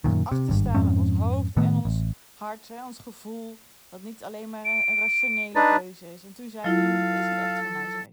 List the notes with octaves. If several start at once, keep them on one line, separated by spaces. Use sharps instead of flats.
F#2 A#2 D#3
C3
G#1 G2
F2 G#2 C4 C#4
A2 D#3 A3 B3
A1
D7
D4 D#4 B4 A6
F#3 E4 F4 A4 F5